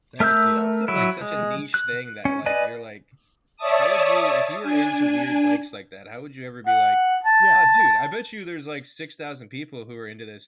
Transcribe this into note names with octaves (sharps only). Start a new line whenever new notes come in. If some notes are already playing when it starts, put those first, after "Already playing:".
A3 A#4 E5 E6 G6
F#3 E4
G#3
F#6
C#4
B4 D5 D#5 G#5
C#5 D5 E5 A5 D#6
D4 G#5
F#5
A5